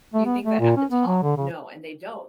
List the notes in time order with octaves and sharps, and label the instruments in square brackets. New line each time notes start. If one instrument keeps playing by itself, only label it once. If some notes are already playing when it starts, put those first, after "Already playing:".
[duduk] A3
B3
A3
A#2
C#4
B3
F#3
D3
C#3